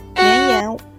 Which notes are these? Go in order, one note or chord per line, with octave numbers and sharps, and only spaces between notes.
F#4